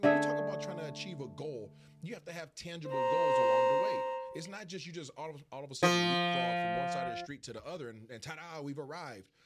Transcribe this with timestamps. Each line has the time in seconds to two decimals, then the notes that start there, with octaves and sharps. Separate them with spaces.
0.03 D3 A3 G#4 E5
2.88 C5 A#5
5.83 F3